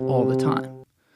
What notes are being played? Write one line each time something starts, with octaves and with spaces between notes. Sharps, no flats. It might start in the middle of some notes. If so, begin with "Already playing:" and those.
Already playing: C3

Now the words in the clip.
all the time.